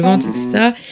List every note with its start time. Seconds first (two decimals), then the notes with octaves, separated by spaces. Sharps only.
0.03 B3
0.14 C3
0.24 A2
0.34 B2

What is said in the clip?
vente, etc.